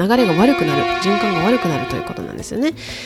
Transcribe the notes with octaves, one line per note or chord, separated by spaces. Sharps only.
F4 F#4